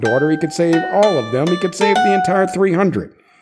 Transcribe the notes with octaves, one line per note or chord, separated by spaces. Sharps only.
G5
F#4
D5
D5
A4
F#5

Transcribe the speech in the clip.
daughter, he could save all of them. He could save the entire 300.